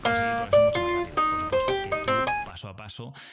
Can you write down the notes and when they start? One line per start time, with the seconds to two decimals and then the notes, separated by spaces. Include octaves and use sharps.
0.05 A#3
0.53 D5
0.75 F4
1.17 D#4
1.53 C5
1.68 G4
1.92 D#4
2.08 C4
2.27 G#5